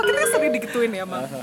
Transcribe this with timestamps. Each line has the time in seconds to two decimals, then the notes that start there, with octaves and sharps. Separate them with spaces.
0.03 G#4
0.13 C#5
0.23 A#4
0.33 D#5